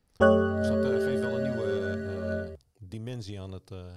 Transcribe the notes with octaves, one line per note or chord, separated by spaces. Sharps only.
F#2 A3 G4 C#5 D#5 F#6